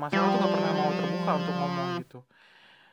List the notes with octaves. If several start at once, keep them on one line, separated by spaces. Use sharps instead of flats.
F3 G3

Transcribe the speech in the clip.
masalah tuh nggak pernah mau terbuka untuk ngomong gitu